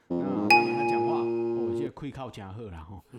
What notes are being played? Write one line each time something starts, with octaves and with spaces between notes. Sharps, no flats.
F2
G2
G#2
A#2 G#5